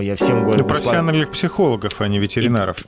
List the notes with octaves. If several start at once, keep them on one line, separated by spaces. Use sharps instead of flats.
G3 A#3 C#4 F#4